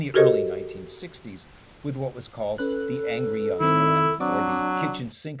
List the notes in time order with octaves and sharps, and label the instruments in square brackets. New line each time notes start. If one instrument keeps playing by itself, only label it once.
[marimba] F#4 G4 A4 A#4 C5 D#5
[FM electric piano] C#4 B4 F#6 [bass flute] A4
[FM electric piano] D#3 C4 [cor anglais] E4
[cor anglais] F#3 [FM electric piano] C4 D5 D6 [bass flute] D4